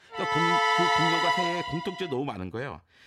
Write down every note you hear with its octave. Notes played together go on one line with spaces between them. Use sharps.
A4 F5 B5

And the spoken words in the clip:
그러니까 공, 그 공룡과 새의 공통점이 너무 많은 거예요.